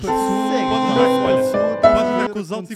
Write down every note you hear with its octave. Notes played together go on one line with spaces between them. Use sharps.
C4 A4
B4
C5
D5
B3 E5